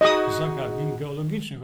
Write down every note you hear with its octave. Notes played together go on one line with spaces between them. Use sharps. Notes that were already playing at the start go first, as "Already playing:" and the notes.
D#4 F#4 G#4 D#5 D#6